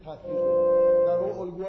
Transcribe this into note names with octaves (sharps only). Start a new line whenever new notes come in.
G2 F3 C5
A#2 F3